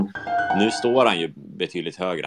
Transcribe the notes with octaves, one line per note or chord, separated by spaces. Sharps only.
G6
F5
F#6
F#5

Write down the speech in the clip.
Mm. Nu står han ju betydligt högre.